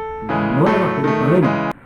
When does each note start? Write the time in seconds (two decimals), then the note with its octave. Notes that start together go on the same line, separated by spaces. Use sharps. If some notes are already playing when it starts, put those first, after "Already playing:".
Already playing: A4
0.29 C#3 E3 G#3
0.66 A2 F#3 A3 A4
1.04 D#3 A3
1.42 C#3 E3 G#3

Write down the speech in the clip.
la nueva Jerusalén,